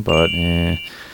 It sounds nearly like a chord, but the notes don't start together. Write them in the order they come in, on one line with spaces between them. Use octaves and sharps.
F7 D7 F#7